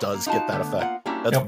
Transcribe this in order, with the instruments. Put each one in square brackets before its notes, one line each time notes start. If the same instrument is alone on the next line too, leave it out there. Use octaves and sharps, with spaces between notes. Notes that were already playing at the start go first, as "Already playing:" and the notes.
[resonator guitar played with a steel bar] A#3
D#4 F4 F#4 A5
D3 A3 B3
A#3 F4 F#5
G3 A#3 C#4 D4 E4 F#4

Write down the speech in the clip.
does get that effect. That's Yep.